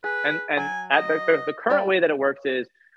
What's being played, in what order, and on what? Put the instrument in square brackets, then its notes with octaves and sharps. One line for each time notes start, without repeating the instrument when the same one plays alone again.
[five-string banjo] G#4 [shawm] B4
[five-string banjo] F#3 [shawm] G#5
[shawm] D#5
[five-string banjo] G3 G4 D5